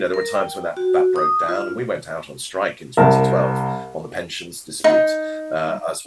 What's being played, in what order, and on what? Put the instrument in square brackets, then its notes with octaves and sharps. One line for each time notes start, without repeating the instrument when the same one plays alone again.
[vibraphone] A#4
G5
F#4
D#6
F4
[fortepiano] C2 A#4 A5
[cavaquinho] D#4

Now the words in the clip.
know, there were times when that that broke down, and we went out on strike in 2012 on the pensions dispute uh, as